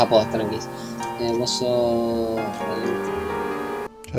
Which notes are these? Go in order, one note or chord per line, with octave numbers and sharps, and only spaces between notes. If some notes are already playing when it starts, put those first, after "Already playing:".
Already playing: F2 A#3 G5 A#5
C3
F3
F2
A#3
A#2 G5 A#5
A#2
G3
C4
A#2
A#2
G1 F5 G#5
G3 A#4 C#5
G2 G4
D#3 G#4
G1 G4 A#4
G3 G#4